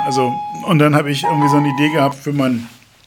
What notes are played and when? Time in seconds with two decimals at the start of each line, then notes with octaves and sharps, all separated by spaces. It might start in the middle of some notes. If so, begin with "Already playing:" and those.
Already playing: G#5
1.23 G#5 A#5
1.41 A5 B5